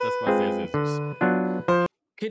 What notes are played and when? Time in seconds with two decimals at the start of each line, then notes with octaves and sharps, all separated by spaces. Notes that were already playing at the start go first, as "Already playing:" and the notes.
Already playing: B4
0.26 G#3 C4 F4 G#4
0.74 D3
1.21 F#3 B3 D4 F4
1.68 F3 C5